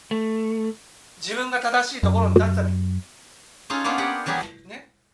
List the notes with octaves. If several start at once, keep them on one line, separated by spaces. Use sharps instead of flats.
A3
F#2
C#4 D#4 F4 G#4 A4
A#3 B3 C#4 D4 C5
G4 G#4 D5 F#5
E3 F#3 G3 G4 G#4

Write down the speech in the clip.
自分が正しいところに立つために。ね。